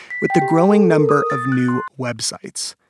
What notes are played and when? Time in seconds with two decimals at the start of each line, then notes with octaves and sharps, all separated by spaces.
0.10 B6
0.30 G5
0.42 G4
0.70 A4
0.91 A#4
1.09 D#6
1.30 A6
1.52 F#6
1.68 C6